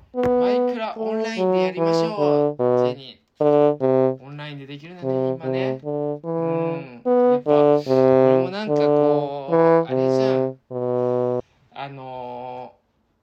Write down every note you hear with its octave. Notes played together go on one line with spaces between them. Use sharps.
B3
A3
F#3
E3
D3
B2
D3
C3
C3
C3
D3
E3
B3
D3
C3
D3
E3
C3
B2